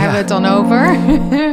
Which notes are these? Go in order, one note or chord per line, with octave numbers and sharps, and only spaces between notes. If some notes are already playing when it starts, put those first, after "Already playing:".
F3 A#3 C#4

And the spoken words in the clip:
hebben we het dan over?